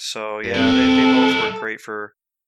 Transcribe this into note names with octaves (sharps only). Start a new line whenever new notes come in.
G#3 C4 E4 A4